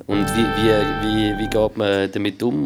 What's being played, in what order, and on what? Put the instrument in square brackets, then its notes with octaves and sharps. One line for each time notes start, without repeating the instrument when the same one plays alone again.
[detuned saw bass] D1 [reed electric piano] G2 D3 [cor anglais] A4 [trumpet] G5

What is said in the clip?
Und wie, wie, wie, wie geht man damit um?